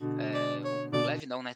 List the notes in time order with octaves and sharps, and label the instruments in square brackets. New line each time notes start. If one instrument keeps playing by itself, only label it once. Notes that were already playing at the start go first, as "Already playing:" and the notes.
Already playing: [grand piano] B2 D3
[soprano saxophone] D5
C#5
[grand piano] B2 D3 [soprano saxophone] D5